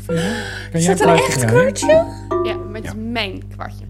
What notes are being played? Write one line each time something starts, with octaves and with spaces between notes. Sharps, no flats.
B4
D#4 G4 B4 D#5 E5 A#5
C#4 E4
F4 F#4 E5 D6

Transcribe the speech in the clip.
Kan Is jij dat een een plaatje echt draaien? Ja, kwartje? maar het is mijn kwartje.